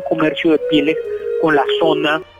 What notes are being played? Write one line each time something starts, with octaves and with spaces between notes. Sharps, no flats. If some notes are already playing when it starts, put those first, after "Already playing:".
Already playing: C#5
C#5
B4
G#4
A#4
G#4
A#4
G#4
G#4
F#4